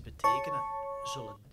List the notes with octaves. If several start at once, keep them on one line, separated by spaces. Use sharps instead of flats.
C#5 A5 C#6